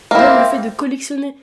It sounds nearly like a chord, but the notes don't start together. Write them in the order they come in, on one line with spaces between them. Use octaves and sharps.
A#3 E4 C4